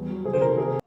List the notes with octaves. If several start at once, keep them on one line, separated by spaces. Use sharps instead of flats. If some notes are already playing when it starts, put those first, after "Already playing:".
Already playing: E2 G3
F#3
C3 G#4
C5
D#3 A#4
A4
C3 G#4